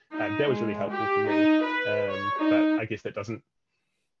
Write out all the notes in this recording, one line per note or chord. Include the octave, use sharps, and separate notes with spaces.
D#4
G#3
G4
D#4
B4
C#5
D#4